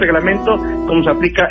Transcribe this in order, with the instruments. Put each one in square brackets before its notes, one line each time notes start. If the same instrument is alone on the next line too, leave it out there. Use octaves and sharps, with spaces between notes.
[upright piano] D#4 [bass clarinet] E4
[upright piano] B3
[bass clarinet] F#4
[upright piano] F#3
[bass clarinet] E4
[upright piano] G4
D#4
B3
F#3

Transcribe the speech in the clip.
reglamento como se aplica